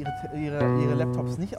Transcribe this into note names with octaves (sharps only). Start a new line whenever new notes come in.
F#5
B2